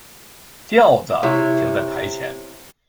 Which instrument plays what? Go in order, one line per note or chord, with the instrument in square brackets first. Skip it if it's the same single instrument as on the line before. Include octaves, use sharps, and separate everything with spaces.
[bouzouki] C3 [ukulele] E4 C#5